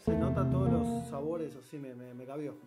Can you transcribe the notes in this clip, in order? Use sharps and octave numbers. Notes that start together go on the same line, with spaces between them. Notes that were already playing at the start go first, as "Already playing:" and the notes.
E2 A3
C3
C3
E2
E2 A#3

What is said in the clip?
Se nota todos los sabores, así me, me, me cabió.